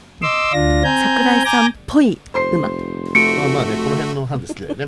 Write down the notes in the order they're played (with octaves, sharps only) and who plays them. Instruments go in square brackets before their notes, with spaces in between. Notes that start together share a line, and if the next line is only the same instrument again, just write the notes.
[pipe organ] D#5 C6 D6 E6
D2 D4 F4 A#6
C4 G#5 A#5 G6
G#5 A#5 D6 G6 A#6
[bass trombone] F1 [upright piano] C5 C6 C7
[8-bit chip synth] A3 F#4 A4 [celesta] C#7 D7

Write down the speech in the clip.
うん、桜井さんっぽい馬あまあねこの辺の班ですけどね。